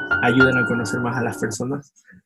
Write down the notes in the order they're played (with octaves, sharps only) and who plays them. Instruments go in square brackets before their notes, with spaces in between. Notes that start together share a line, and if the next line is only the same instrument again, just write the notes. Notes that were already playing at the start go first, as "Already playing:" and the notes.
Already playing: [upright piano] F#6
F6
F6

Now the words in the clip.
ayudan a conocer más a las personas.